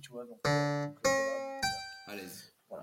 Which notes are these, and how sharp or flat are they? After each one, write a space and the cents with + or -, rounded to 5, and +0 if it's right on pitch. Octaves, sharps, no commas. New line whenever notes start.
D3 -20
C#4 -40
G5 -10